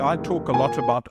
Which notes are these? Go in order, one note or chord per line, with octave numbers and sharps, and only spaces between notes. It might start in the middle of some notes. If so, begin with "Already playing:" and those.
Already playing: F1 C#3
D#2
A#2 G#5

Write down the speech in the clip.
I talk a lot about